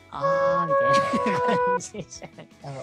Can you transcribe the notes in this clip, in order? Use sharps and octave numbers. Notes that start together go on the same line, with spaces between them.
C#5
C#5
B4